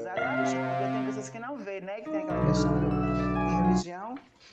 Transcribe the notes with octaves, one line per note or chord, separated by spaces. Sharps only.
C3 E5 F5 F6
D#4
B1
D3
F6
F#5
E6
E5
D5
G#5
F#3
F4